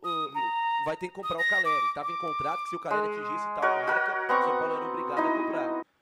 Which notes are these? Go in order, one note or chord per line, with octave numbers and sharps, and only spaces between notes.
D#6
A#5
D#6
A#6
D6
D6
G#3
F#4 A#4 C#5 D#5
F#4 A#4
B3 C4 A#5 C#6
D#4 E4 D#5